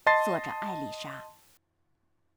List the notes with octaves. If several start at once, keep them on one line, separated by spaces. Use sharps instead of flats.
D#5 A5 C6 A6 C7